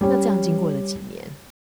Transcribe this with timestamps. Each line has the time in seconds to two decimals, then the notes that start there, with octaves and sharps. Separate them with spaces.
0.01 G3 C#4